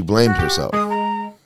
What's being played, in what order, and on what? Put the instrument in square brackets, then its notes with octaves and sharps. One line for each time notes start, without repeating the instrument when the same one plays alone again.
[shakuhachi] F#4
[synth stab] G4
[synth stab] G#3 [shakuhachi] D#6
[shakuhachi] A#5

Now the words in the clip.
blamed herself